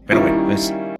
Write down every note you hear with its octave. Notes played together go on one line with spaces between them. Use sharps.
D#3 G3 A#3 C#4 E4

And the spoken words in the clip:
Pero bueno, es